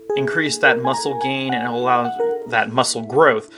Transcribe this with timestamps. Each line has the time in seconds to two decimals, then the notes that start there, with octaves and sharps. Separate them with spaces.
0.10 G#4
0.65 A#4
0.85 G#5
0.93 A#5
1.21 G#5
1.49 F#5
2.05 F#5
2.20 A#4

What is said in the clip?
increase that muscle gain and allow that muscle growth.